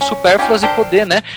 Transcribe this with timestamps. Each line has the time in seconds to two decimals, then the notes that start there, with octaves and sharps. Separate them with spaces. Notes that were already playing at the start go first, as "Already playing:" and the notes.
0.01 C#4
0.38 C#4 D#4 F4 G4 C#5
0.63 D4 G4 A4 A#4 C5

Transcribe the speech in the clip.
supérfluas e poder, né?